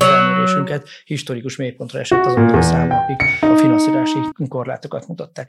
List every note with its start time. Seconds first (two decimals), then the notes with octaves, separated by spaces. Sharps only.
0.01 F#3
2.11 F#4
2.37 A#2
2.54 E2
2.91 G5
3.20 C#7
3.43 D#4